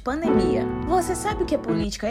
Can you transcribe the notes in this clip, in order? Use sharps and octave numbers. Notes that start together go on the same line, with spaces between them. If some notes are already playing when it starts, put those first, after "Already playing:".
A2 F#3 B3 F#4 A4
E3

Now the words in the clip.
pandemia. Você sabe o que é política